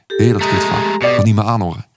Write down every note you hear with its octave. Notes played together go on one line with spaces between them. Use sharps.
G4 A4
G#3 A3 A#5
B2 D5 C#7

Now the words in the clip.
Weer dat kutverhaal. Ik kan niet meer aanhoren.